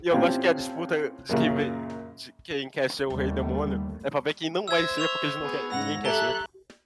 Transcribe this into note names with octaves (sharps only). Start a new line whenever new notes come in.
A2 C4 C#4 F4 G4
F#2 A#2 C#3
D#2 D3 G3 A3
C5 E5 E6 G#6
C#6 E6 F7
B3 G#4
G#2 F#5 A#6
G4 A4 E5 A#5 F#6 G7